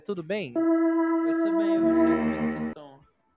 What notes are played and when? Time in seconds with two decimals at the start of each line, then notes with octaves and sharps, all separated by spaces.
0.56 E4
1.81 D#2